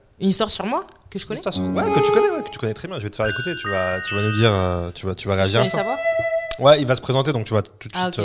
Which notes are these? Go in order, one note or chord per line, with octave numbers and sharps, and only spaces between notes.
F#2
G#4 A4
F#6 G6 F7
D#6 A#6
E7 F#7 G7
E5